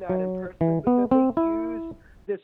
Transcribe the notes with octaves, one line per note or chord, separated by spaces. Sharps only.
F#3
E3
B3
C4
E4